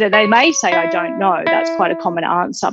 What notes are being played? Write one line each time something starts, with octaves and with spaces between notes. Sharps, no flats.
C#5
E4
E4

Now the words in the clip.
And they may say, I don't know. That's quite a common answer.